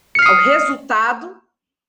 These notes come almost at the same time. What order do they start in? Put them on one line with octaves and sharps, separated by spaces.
C#7 F6 C7 D#6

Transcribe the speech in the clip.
ao, resultado,